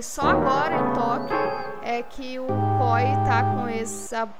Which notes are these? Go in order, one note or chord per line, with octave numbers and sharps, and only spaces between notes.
D#2 B2 F#3
G3 C4
C#3 A3 B3
G#4 A4 C5 C#5 G5 G#5
G#2 G4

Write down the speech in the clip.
só agora em Tóquio é que o COI está com essa,